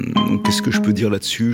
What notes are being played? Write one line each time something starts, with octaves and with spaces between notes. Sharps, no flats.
G#3 C6
G#3 B5
G#3